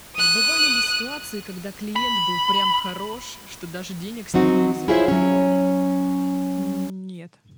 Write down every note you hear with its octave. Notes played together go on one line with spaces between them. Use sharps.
D#6 F#6
B5
F#3 C4 D#4 F#4
E4 F4 G#4 C5 C#5 E5
F#3 C#4